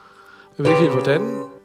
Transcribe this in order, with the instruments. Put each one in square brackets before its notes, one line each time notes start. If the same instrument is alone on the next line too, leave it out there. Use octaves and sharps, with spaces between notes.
[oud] C#3 G4 [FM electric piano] B4 C6